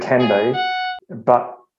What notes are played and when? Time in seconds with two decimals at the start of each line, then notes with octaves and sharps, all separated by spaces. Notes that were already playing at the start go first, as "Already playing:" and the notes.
0.19 G#4
0.54 F#5